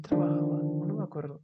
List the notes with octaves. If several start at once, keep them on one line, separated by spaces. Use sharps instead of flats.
D3 D#3 F3 D4